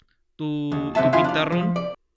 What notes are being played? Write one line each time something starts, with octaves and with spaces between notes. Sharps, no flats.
D#2
F#2 C3 F#3 E5 A5
F2 E4 F4 F5 G#5 C6
D4 F5
F3
D5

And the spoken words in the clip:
tu, tu pintarrón,